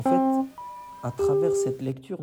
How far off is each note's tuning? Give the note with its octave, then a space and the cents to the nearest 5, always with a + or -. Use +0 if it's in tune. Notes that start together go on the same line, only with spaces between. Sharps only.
C4 +25
B5 -15
G4 +20